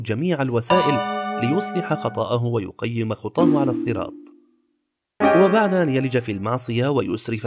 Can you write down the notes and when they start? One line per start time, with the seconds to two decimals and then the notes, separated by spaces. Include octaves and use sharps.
0.70 G#3 D5 F#5 B5
3.38 B3 D4 E4 F4 A#4
5.20 G#3 C#4 G4 D#5 G5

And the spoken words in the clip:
جميع الوسائل ليصلح خطأه ويقيم خطاه على الصراط. وبعد أن يلج في المعصية ويسرف